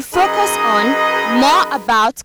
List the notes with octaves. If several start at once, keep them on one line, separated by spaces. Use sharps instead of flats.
F#2 D#4 G#4 B4 D#5